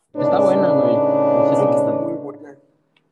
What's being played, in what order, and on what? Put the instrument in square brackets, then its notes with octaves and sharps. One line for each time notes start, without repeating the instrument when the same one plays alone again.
[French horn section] A2 C#3 D4 D#4 B4 C#5